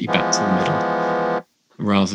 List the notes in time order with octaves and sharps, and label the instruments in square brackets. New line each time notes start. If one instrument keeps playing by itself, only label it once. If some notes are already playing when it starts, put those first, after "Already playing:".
[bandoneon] E3 F3 G#3 B3